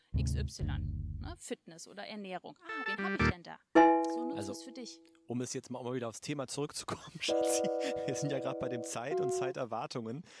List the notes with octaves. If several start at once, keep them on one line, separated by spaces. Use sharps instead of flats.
D2 G#2 C3 G#3
F#1 D2
A4
A4 A5
G3
D#2 A#2 G3 A4 D6
E4 B4 E5 G#5 C6
E4 B4 D5 D#5 F#5
F#4 F5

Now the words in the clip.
XY, ne, Fitness oder Ernährung. Ah, wen habe ich denn da? So nutzt also, es für dich. Um es jetzt mal, mal wieder aufs Thema zurückzukommen, Schatzi. Wir sind ja gerade bei dem Zeit und Zeiterwartungen.